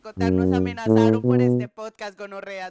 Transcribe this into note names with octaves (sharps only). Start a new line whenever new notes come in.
F#2
A2
B2